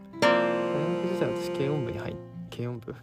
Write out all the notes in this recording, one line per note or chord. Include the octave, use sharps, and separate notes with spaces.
F3 A#3 C4 D5